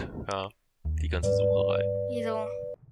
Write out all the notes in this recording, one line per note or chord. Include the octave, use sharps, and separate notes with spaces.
D#2
G#2 G3 B4 D5